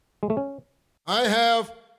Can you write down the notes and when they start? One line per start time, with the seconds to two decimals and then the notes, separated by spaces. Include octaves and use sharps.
0.23 G#3
0.30 A3
0.37 C#4